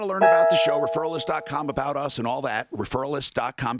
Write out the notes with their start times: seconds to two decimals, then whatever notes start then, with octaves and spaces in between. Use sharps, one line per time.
0.21 A#4 E5 G#5 A#5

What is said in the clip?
to learn about the show, referrallist.com, about us and all that, referrallist.com.